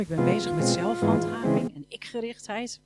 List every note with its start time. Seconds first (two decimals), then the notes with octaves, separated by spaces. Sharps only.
0.18 C3 F3 G#3 B3 F4
0.59 B2 G#3 C4
1.02 G#2 E3 G#3 B3
1.43 C#3 E3 G#3 C4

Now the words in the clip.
Ik ben bezig met zelfhandhaving en ikgerichtheid.